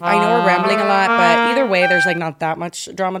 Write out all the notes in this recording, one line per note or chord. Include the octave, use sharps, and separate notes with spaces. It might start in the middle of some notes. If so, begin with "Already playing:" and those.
F3
A3
A#3
G5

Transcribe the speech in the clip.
I know we're rambling a lot, but either way, there's like not that much drama